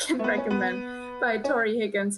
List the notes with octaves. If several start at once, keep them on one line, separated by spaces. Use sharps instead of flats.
A3
B3
C#4
B3
C#4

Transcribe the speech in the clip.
can recommend by Tory Higgins.